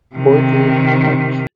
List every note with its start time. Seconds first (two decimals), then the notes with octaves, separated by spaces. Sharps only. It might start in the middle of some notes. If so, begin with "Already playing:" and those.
0.15 C3 D#3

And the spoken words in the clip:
Beutel,